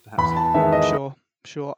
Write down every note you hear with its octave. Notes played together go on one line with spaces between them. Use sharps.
E2 B5
A5
D#3 G#3 B3 E5
D#5